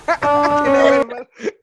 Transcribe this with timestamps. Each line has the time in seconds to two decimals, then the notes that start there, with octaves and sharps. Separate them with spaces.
0.22 D4
0.67 C#4